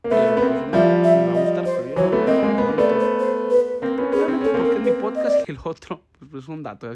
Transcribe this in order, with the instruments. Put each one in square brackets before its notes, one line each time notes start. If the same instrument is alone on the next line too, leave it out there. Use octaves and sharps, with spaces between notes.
[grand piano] A#3
[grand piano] A3 B3 [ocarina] E5
[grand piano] B3
A#3 C4
[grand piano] F3 G3 [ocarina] E5
[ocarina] E5
D#5
C5
[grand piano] E3 F#3 [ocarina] C#5
[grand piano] A3 B3
[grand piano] A#3 C4 [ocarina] D#5
[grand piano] G#3 A#3
B3
A#3
[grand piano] A3 B3 [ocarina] D5
[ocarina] C5
C5
B4
[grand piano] A#3 C4
B3 C#4
[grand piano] B3 C#4 [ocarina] G#4
[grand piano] C4
[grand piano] C#4 [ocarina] A4
[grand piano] A#3 C4
[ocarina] A#4
B4
D#5
D5